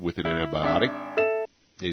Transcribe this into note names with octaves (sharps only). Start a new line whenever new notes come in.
E4
G#1 D4 E5
A4 E5 E7